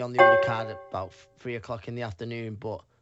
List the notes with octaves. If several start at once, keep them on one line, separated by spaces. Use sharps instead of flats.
G4 C#5 G5